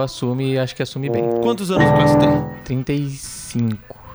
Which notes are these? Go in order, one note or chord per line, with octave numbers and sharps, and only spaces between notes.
A#2
E1 D3 D4 A#6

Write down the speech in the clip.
assume e acho que assume bem. Quantos anos o Cássio tem? 35.